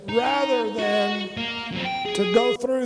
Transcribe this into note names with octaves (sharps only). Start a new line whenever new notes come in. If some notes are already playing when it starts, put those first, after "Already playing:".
D#4
F#4 F#5
A#3
F#2 C4
G5
G#4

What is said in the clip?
rather than to go through